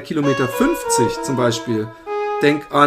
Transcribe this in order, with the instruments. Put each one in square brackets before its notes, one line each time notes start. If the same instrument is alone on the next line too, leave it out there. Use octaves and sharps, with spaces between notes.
[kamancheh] C#5
B4
A#4
E4
G#4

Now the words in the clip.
Kilometer 50 zum Beispiel denk, ah